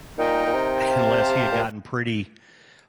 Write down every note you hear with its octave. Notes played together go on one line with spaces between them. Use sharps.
A#2 D#4 A#4 D#5 G5
A#2
C3
G4 C5 F5 A5
A#2